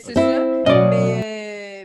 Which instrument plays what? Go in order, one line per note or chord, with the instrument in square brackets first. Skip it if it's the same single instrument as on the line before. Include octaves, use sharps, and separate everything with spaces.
[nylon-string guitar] C4 E4
[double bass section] B2 F#3 [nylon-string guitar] C#4 [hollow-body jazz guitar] D5 D#5